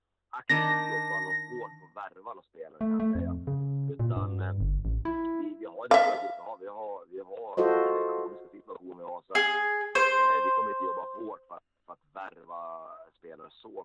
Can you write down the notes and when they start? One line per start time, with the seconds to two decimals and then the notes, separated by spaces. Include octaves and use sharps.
0.50 D#3 D4 A#6
2.81 A3
3.00 A3
3.15 F2
3.47 C#3
3.99 A#2
4.16 G2
4.60 G1
4.85 A1
5.05 E4
5.91 E5 F5
7.57 F4 F#4 A4 C5 D#5
9.35 G#4
9.95 C5